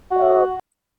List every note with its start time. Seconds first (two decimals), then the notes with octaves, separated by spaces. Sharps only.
0.11 F#4